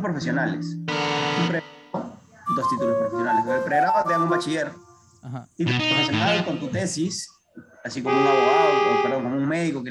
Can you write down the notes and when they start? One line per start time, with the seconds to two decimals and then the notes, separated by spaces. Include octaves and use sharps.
0.22 E3 D4
0.88 D3 B3 A#4
2.47 D6
2.62 C6
2.79 C#5
3.12 F4
3.27 A5
3.47 C5
3.71 F#5
3.87 A5
4.06 D6
4.28 F4
5.67 B2
5.80 D#4
6.12 A2
6.26 F3
8.07 G4 G#4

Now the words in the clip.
profesionales. Un pregrado, dos títulos profesionales. El pregrado te dan un bachiller. Título profesional con tu tesis así como un abogado, perdón, como un médico que